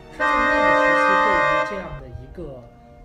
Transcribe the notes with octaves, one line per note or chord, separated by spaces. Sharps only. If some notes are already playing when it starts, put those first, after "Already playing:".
D4 C5 D#5